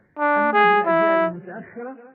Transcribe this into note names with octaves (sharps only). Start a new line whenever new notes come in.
D4
G#4
E4